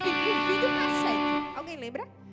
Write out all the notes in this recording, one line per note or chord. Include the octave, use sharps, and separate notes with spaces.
D4 F#4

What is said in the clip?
no vídeo cassete? Alguém lembra?